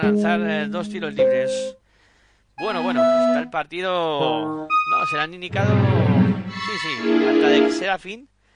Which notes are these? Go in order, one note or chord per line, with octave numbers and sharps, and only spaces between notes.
G#3
C5
B3 G#5
E5
D#3
D#6
F2 G#2 B2 F#3 G3
B5 C#6 E6 A6 C7 C#7
A#3 D4 E4 F4 G#4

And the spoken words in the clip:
lanzar eh, dos tiros libres. Bueno, bueno, está el partido. No, se le han indicado. Sí, sí, falta de Serafín,